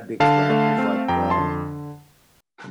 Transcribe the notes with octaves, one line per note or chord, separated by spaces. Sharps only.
D3 F5 A5
A3
C4
F2 G5 A#5
A5 C6
D3